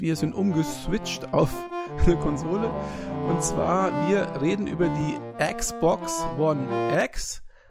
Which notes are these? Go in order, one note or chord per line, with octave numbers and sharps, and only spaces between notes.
G2
G2
D4
C3
F3
C3
C3
C3
F4
F4
D3
D2
C3
E3
D2
G3
F2
D3
E3
E2
F3
D4
G3
E3
C3
C3
D2
D4
F3
A#2
A#3
A#3
A#3
F3
E4
E3
G3
A#2
F4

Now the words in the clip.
Wir sind umgeswitcht auf eine Konsole. Und zwar, wir reden über die Xbox One X.